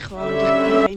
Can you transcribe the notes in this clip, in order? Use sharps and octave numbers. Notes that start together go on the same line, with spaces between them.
D3 G3 C#4 E5